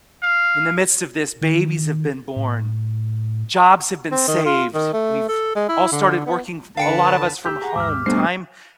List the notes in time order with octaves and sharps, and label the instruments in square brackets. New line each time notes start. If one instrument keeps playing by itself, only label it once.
[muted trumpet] F5
[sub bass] D#3
A2
[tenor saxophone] C4
D#3
F4
D#3
A3
A4
G#3
E4
D3
B3
[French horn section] D3 [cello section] B4 [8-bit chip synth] F5 G5 C#7 [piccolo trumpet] A5
[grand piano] G4 [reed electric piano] E6 G6
[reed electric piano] G#4 F#5 [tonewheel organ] A#5
[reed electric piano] D#2 G#2 E6 [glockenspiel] D6 F6
[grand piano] B1 B2 C7 [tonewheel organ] G3 A3 D4 [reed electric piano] C5